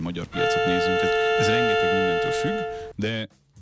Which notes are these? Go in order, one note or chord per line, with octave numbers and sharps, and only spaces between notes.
A4 F5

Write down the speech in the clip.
magyar piacot nézzünk, ez, ez rengeteg mindentől függ, de